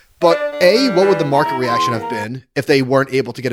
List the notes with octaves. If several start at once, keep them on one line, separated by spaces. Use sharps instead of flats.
E5
D4 D5
D4
G3
E3 D5
E2
A#5
E4
A#5
E2 C6
A#3
A#5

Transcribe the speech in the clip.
but A, what would the market reaction have been if they weren't able to get